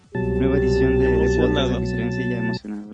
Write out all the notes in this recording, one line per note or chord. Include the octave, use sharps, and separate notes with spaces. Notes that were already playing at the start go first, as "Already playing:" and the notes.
C2 B2 F#3 G4 A5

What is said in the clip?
nueva edición de, de Emocionado. podcast de Pixelania. Sí, ya emocionado.